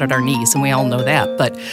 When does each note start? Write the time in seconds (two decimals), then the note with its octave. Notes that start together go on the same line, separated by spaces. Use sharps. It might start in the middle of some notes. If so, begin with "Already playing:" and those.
Already playing: C4
0.13 C6
0.24 A#3
0.34 A#5
0.56 G#3 G#5
0.77 D#5
0.99 C5
1.20 A#3 C5